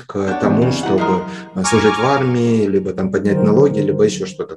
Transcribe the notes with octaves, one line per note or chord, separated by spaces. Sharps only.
D4 C#5 F#5 G6
A1 E2 C3
C#3
A#2 E3 G3 F#5
F3 G#3 A#4
G#5 A#5 C#6 D6 F6
D3 D#3 A#4 C5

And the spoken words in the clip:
mm-hmm. к тому, чтобы э, служить в армии, либо там поднять налоги, либо еще что-то.